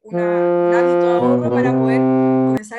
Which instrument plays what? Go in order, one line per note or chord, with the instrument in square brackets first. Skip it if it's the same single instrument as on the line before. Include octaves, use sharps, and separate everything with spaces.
[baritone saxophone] F3
B2
A#2
B2
C3